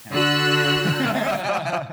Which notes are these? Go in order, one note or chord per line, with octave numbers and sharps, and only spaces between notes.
D3 F#4 E6 F#6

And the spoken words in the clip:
Cam's an idiot.